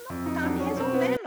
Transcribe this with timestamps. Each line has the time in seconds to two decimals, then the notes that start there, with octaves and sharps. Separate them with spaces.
0.10 F2
0.26 F2 D#4
0.43 F#3 D4
0.59 F#3 C#4
0.77 B2 C4
0.93 F#3 B3